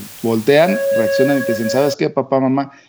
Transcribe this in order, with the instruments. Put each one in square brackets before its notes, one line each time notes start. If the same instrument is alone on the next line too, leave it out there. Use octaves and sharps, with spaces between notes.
[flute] C#5